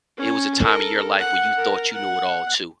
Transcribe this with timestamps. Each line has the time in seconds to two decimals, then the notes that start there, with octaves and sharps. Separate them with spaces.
0.18 C#4
0.62 A4 A#4
1.19 F#5
1.56 A#4
1.94 F#5